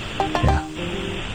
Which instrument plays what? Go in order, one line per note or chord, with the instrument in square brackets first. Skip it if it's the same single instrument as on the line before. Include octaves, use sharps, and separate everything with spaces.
[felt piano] D#3 [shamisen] G4
[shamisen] F4
G4
[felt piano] F3
G3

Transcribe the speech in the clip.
Yeah.